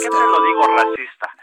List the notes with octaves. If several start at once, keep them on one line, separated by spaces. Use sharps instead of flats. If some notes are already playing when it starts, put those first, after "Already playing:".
Already playing: E4 A4 C5
B5 D6
A5 C6